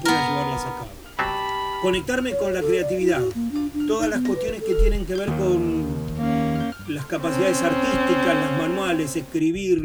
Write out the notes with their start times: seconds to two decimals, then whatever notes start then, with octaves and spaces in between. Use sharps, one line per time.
0.05 B3 A#4
1.19 B2 F#3 C4 G4 A5 B5 B6
2.31 C#5
2.60 A4
2.81 D5
3.00 E4
3.15 F#4
3.35 A#3
3.52 D4
3.73 D4
3.99 D#4
4.13 B3
4.35 B4
4.60 A4
5.27 D#2 D#3
6.17 A#3 C#4
7.21 C4 C#4